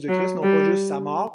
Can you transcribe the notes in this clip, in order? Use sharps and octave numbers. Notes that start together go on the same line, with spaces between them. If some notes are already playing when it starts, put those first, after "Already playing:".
F#3
G3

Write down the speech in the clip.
de Christ, non pas juste sa mort,